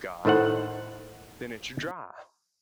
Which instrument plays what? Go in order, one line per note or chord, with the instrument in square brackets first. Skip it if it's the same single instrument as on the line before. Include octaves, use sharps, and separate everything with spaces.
[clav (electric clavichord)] A2 D#3 A3 C5 F#5